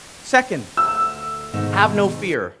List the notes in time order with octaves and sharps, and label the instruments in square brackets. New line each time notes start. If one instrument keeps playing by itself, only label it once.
[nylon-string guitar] D2 [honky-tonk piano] E6
[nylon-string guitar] G#2 B2 D#3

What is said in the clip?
Second, have no fear.